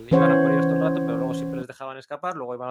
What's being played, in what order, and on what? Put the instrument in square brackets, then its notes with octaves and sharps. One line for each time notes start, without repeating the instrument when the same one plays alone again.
[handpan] E3 C#4 C5 C#5 F#5